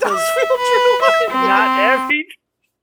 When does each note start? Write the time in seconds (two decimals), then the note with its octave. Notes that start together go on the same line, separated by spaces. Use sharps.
0.13 E5
0.58 B4
1.02 E5
1.30 C4